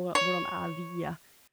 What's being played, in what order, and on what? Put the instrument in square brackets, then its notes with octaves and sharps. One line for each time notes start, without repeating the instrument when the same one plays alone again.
[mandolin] C#5